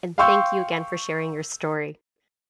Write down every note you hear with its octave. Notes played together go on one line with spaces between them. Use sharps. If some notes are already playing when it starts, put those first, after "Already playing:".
F5 G5 C6 C#6 E6 G6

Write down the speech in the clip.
And thank you again for sharing your story.